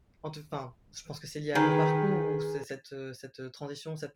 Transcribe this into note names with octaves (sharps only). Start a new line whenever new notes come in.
D#3 G#4 B4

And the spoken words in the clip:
enfin, je pense que c'est lié à mon parcours ou cette, euh, cette transition, cette